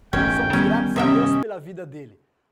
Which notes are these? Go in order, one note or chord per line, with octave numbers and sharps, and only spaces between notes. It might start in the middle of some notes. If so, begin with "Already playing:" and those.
E1 A1 G#2 C#4 G5
D#3 G3 B3 C#4
C3 C#4 D#5 E5 G5